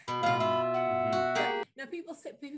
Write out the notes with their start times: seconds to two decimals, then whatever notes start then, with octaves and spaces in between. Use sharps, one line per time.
0.08 B2 B5
0.23 B2 F4 F5
0.40 F4 E5
0.74 F#5
1.12 F#4
1.35 A#3 G4 G#4